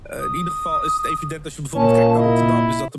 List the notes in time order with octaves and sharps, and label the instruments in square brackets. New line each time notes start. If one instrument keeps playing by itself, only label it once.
[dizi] D#6
[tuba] A#2 [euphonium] A#3 [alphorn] C#4 [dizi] A5
[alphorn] E4 [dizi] D#5